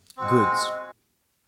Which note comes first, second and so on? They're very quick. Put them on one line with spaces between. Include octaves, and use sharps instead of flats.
C4 F#4 G#3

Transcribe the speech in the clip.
goods.